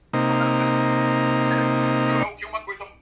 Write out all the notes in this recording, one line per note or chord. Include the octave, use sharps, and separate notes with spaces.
C3 A#3 D#4